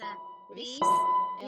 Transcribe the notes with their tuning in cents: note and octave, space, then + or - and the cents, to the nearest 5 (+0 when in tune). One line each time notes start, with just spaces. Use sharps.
B5 +0
B5 +25